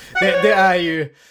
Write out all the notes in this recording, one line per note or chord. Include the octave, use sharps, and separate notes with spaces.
F#5
D5
C5
C#5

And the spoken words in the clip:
Det, det är ju